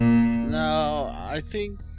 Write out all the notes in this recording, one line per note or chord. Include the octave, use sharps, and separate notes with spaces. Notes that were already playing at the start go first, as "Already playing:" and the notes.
Already playing: A#2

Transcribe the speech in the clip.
No, I think